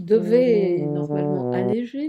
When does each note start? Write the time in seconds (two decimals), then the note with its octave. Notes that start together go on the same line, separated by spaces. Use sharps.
0.13 F3
0.44 F3
0.77 D3
1.08 D3
1.40 B2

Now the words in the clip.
devait normalement alléger